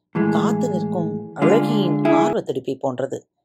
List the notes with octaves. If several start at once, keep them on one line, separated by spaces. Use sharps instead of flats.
A2 E3 G#3
D3 G#3 D4 F4
E4 G#4